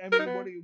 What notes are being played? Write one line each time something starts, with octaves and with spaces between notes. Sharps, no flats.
A#4
D#4
B3